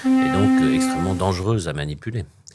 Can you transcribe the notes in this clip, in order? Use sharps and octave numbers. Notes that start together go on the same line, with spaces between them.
C4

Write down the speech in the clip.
et donc euh, extrêmement dangereuse à manipuler.